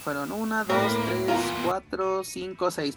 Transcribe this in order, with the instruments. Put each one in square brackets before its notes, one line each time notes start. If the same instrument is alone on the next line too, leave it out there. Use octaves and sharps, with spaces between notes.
[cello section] A2 [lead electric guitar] A#3 [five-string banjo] C4 A#4 B4
[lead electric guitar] A#2 E3 [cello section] B3 [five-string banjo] F4 A#4